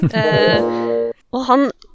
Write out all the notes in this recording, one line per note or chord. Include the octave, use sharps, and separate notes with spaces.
D#3
G2
G#2
A#2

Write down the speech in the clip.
Uh, og han,